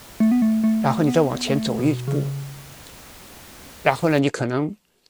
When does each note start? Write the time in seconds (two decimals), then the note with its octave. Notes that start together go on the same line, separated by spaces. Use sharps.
0.20 A3
0.32 B3
0.42 A3
0.64 A3
1.07 B3
1.50 A3
1.79 B2
2.08 C#3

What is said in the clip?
然后你再往前走一步，然后呢，你可能